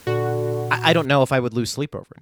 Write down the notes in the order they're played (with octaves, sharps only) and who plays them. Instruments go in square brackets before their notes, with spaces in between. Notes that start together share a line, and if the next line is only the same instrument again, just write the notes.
[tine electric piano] A#2 [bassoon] D3 [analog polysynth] F#4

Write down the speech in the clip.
I, I don't know if I would lose sleep over it.